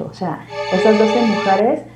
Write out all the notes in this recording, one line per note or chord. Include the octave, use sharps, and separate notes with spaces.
G#4 D5 A5 C#7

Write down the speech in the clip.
O sea, esas 12 mujeres,